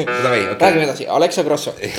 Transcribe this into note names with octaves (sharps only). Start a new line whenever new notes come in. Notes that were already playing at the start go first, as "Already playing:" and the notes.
B2
E3